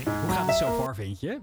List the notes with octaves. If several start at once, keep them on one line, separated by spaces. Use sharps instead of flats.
G#2
F#3
E5
A#3